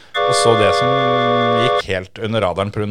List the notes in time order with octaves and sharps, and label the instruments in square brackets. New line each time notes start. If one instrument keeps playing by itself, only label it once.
[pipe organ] G#4 B4 D5 F5 C#6 D6